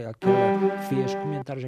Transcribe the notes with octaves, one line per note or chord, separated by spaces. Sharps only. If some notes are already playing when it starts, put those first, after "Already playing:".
G3
G3
G3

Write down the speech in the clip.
que ela fez, comentários